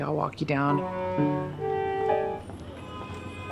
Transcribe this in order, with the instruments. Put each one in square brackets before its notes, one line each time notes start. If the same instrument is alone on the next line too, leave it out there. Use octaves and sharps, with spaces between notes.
[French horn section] F#3 [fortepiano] B5
[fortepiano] D3
[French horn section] G4 A4
[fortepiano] D5 D#5 G#5